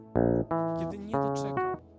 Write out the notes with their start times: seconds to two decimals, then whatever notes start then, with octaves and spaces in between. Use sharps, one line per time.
0.16 A#1
0.51 E3
1.14 C#3
1.57 F#4